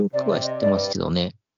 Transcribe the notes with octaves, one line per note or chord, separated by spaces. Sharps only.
C3 D5
D5
D#5
G2 D5